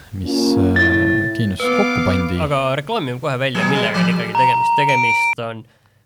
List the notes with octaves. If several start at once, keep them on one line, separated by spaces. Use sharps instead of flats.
A#3 C#4 F4
A2 E4 A6
B3 B4 F5 D6
F#3 B3 G#4
G3 G#3 D#5
F3
A#5
D7